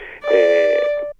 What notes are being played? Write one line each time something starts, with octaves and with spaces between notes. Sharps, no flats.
D5